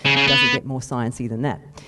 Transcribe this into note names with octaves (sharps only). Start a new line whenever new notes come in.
C#3
C#3
B3